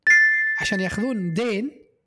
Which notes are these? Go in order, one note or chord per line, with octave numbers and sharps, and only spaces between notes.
A6 C7